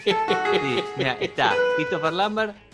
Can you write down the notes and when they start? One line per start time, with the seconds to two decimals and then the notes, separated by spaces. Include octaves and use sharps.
0.10 A4
0.28 F#4
0.45 G#4
1.51 B4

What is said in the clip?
Sí, mira, está Christopher Lambert,